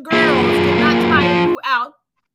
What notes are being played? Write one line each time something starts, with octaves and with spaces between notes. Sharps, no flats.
A#3 F4 G#4
F#2
F#2
A#3
F#2
F3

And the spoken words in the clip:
girls did not tire you out